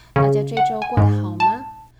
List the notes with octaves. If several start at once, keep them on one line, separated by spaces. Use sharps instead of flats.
C#3
F#5
G#5
G#2
A5